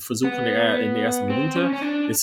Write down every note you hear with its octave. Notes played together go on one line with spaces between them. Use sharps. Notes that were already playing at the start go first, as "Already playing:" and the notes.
B3
C4
C#4
C#4
D4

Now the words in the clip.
Versuch in der, in der ersten Minute, es